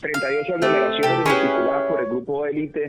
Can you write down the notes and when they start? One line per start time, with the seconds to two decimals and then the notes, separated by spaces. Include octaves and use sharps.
0.14 F5
0.62 A3 C4 G4
1.03 C3 G4 A4
1.26 C#4 E4 G4 G#4 B4 C#5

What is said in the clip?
38 aglomeraciones desarticuladas por el grupo élite.